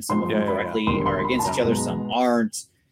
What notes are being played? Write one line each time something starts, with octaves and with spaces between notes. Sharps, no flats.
G#2 F3 G#3 C4 C6
B5
E1 D#2 D3 G3 A#3 C6
C6
B5
A5
A#5
B1 B2 G#3 B3